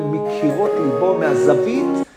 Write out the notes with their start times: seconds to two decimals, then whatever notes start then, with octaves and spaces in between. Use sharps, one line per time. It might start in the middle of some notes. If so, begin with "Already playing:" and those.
Already playing: G#3 D#4 G#4
0.25 F5
0.38 D#5
0.50 C#5
0.62 A#4
0.66 G#4
0.73 D#3 A#3 D#4 A#4 C#5
1.22 F#4
1.71 D#3 F#3 C#4 F4